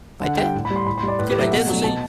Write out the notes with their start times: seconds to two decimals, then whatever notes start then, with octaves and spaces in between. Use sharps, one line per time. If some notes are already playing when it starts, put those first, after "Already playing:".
0.21 D3 F#5
0.38 G3 G5
0.55 A2
0.65 B5
0.71 G3
0.76 C6
0.87 A2 B5
0.98 C6
1.03 G3
1.08 D5
1.19 A2 B4
1.30 G4
1.36 F#3 A3 E5
1.51 B2 F#5
1.68 F#3 A3
1.84 B2 A5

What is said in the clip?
Vai ter? Vai ter? Não sim. sei.